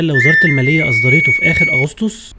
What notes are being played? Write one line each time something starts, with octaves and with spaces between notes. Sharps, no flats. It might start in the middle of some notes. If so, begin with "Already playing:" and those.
A6
C7
A6
C7
C#7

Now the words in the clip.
اللي وزارة المالية أصدرته في آخر أغسطس